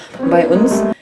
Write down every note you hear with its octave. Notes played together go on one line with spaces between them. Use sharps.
C4
B3 C#4
G#3 A#3
G3 A3